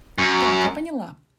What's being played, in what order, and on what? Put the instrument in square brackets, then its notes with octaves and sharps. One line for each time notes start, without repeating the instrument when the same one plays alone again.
[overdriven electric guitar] F#2